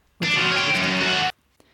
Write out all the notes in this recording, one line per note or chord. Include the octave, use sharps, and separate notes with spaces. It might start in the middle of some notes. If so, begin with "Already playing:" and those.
D4
B2 F3
C#5 G5
F#2
F#4 A4